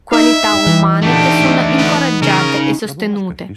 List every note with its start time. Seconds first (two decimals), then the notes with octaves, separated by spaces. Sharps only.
0.13 D#4 E5
0.67 E3
1.03 A3 D4 G4
1.78 B3
2.22 C#3 A#4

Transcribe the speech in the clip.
qualità umane che sono incoraggiate e sostenute.